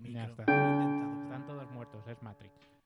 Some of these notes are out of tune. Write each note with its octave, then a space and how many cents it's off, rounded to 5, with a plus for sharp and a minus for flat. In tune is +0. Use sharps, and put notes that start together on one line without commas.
D3 -45 G5 +0